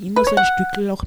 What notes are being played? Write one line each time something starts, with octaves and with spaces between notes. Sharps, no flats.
B4
C#5
F#5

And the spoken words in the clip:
immer so ein Stückchen auch